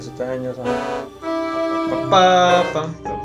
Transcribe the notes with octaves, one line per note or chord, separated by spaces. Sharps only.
C#3 A3 B3
E4
D#3 E3 F#3 C5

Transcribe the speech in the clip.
7 años. Ajá.